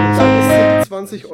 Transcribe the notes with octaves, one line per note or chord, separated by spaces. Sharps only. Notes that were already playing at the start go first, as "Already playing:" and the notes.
Already playing: G#2
C4
D#4